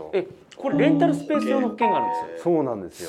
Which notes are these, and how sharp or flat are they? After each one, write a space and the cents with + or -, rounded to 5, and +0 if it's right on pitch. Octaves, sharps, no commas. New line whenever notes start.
E3 -35 C#4 +45 D5 -5
A3 +0 D#4 +0 D#6 +0
F#5 +0 A#5 +0